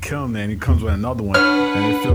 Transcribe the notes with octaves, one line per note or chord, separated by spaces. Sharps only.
D4 B4 C#5 F#5 F6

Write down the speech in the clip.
killing it. And he comes with another one, and it feel